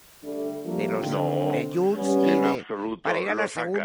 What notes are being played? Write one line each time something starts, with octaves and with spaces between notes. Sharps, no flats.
D3 G3 A3
F3 G3 A3 A#3
D3 D#3 C4
G3 B3 C#4